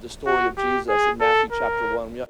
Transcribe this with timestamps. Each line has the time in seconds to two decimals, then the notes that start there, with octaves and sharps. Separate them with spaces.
0.26 F#4
0.58 G4
0.89 G#4
1.21 A4
1.52 A#4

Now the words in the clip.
the story of Jesus in Matthew chapter 1,